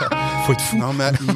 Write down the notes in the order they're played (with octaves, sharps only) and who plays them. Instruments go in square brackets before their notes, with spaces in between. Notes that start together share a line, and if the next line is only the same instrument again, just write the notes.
[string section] C2 G#5 C#7 [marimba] C#3 [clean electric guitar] D#4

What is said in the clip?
faut être fou. Non, mais,